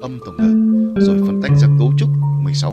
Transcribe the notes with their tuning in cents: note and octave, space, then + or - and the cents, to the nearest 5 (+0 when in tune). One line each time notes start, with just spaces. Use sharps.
A3 +0
G3 +15
D3 -45